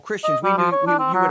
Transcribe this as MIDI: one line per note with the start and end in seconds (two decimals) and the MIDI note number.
0.24 0.37 75
0.43 0.53 55
0.57 0.67 53
0.72 0.82 73
0.87 0.96 62
0.99 1.12 60
1.14 1.27 54